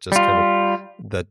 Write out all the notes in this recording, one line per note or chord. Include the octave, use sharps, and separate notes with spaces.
G3 F4